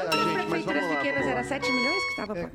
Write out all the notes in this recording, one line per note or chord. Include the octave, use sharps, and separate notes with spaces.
G#3 D#4 A#5 E6 E7
C#4 B5 G6 F7
C#2 F#4 A#6
B4 C#6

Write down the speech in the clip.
Quanto Ah, que as prefeituras vamos lá, pequenas vamos era lá. 7 milhões que tava É, pagando?